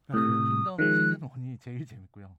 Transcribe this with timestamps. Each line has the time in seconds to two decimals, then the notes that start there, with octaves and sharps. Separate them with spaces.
0.14 A2 C3 D#6
0.79 D#3 F3 G#3 F#6